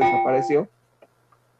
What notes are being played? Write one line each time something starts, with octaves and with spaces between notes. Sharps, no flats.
F4 G5